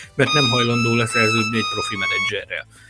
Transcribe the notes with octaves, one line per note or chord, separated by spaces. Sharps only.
D#6
E6
E6
D#6
C#6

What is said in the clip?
mert nem hajlandó leszerződni egy profi menedzserrel.